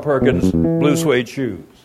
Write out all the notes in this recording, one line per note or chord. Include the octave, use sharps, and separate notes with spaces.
B2
F2
F#2
E2
E3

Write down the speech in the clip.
Perkins, Blue Suede Shoes.